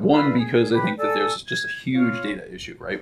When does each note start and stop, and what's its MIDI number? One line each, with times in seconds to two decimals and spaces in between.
0.10 0.34 64
0.10 0.34 71
0.10 0.34 74
0.10 0.34 77
0.36 0.67 68
0.70 0.90 67
0.70 0.90 71
0.98 1.31 69
0.98 1.31 74
0.98 1.31 80
0.98 1.31 88
1.47 1.76 92
1.92 2.32 65
1.92 2.32 73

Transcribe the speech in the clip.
One, because I think that there's just a huge data issue, right?